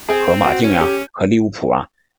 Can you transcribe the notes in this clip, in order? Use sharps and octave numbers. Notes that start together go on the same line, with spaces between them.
C4 G#4
F#4
C#4
G4